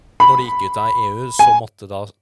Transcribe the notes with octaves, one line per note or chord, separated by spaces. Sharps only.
B5
G#5